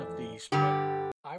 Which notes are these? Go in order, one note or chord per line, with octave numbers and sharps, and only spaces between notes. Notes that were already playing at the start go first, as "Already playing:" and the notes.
Already playing: F2 E3 A3 D4
G2 D3 G3 G4